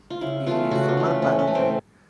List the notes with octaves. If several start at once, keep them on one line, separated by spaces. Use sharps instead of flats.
F4
C#3 E4
E3 A3 F4
C#3 F#4
F4
E3 A3
C#4
E3 C#4
C#4
A3
C4